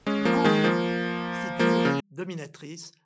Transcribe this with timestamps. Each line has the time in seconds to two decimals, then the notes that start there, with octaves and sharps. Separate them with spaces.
0.07 G#3 C#4
0.25 F3 A#3
0.44 D#3 G#3
0.64 F3 A#3
1.59 F3 A#3
1.85 C#3